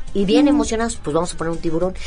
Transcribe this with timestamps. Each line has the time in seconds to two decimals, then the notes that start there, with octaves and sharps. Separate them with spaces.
0.31 D4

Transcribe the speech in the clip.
Y bien emocionados, pues vamos a poner un tiburón.